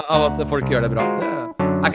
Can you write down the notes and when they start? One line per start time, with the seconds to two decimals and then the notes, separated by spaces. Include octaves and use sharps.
0.13 D2 F#5 A#5
0.62 C2
0.99 G#3 F4 F#4 A#4 C5
1.22 E4
1.59 F#2 D3 F#3 C#5 A5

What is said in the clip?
Av at folk gjør det bra. Det, jeg,